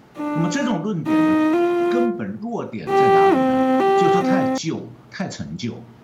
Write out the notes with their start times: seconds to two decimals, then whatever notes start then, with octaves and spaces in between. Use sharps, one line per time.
0.18 D4
1.08 D#4
1.53 F4
2.90 G4
3.34 C4
3.80 G4
4.25 C4